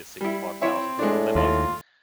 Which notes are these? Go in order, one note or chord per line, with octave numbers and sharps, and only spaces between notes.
G3 E4
C4 E4 C#5 E5
A2 G#3 D4
D#2 F4